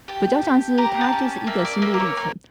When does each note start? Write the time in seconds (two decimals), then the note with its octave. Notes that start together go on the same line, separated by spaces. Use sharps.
0.08 G4 A5
0.43 G4
0.78 G4 A#5
1.01 A5
1.13 C#4
1.47 A#3 E5
1.65 D5
1.82 A#3 E5
1.94 A#4
2.00 C#5
2.17 A#3